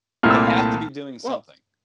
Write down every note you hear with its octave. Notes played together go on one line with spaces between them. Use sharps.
C2 A#2 A3 C4 E4 F6
E6
D6
F5
A5